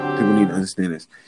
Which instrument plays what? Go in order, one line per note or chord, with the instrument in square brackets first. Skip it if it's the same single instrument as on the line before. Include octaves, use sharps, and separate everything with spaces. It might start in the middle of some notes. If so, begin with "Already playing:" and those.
Already playing: [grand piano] D3 [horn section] F#3 C4 G4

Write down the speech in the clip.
People need to understand this.